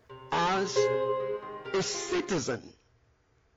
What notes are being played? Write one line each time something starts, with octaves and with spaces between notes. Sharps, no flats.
C3
G#3
C3
C3 G#4 C5
C3
G#3
D#3
C3 G4 A#4
G#3
F4 G#4
G#3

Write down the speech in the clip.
as a citizen